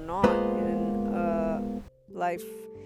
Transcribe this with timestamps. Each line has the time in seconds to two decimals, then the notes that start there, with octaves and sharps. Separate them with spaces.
0.24 G#3 A#3 B3 F4 B4 C5